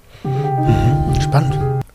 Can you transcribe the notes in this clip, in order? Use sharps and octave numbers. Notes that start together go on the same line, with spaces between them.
C3 G4
D3 G#4
G4
C3
D#4
D3 F4
C3
D3
C3 G4
D3
C3
D3 G4
C3 G#4